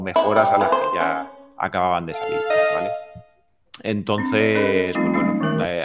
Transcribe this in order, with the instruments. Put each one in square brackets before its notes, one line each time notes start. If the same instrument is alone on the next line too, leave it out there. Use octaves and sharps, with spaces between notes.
[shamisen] E4
G3
E3
C5
C#4
[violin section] A4 F5
[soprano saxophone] D#5
[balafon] C4 D4
D5
C#4 D4 A4 A#4 D#5 B5
F3 G3 A3 C4 D#4 F4
F3 G3 G#3 A#3 C#4 D#4
D#3 E3 A3 A#4 E5